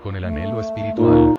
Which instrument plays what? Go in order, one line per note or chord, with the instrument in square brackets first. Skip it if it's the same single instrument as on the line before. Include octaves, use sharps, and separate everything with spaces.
[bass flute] A3
[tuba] A#2 [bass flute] D#4